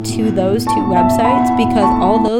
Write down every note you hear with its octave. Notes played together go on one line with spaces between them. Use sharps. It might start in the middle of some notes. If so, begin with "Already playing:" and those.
Already playing: A2
B2
B2
B2
B2 A5 C#6
B2
E5 A5
B2
B2 F#5 B5
E4
B2
A3 A5 C#6
E4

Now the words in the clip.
to those two websites because although